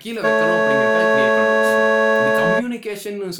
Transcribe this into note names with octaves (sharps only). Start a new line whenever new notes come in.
A3 C#5